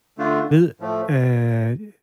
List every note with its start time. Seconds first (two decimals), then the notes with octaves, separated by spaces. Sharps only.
0.18 D3 A3 D4 F4
0.80 A2 F3 A3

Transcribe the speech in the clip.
ved, øh,